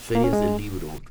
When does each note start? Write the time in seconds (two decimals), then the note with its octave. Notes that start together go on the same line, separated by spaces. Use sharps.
0.15 A#3
0.24 C#4
0.33 G#3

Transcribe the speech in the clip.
ferias del libro,